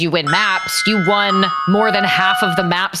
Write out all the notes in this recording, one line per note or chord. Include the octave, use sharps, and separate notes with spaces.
E6 F#6 G#6
C7
C#6 D#6
F#5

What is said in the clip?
you win maps, you won more than half of the maps